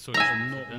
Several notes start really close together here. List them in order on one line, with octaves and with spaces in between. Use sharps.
A#5 E5 G#5